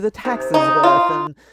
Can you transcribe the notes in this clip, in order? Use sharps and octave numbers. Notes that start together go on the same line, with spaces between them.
C3 D#3
D#4
F4